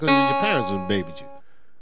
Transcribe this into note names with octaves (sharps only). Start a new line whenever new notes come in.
C#4